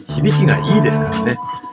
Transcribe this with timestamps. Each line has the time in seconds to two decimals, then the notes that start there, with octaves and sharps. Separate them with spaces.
0.09 D2
0.28 D3
0.48 D2
0.67 A3
0.86 A3
1.06 F#2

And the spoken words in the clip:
響きがいいですからね。